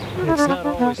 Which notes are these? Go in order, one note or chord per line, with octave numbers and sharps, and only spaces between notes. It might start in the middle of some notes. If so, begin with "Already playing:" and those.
F#4
E4
D4
C#4
D4
B3